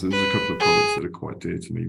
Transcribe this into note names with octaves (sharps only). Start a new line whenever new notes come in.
B4
G#4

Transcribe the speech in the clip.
So there's a couple of products that are quite dear to me.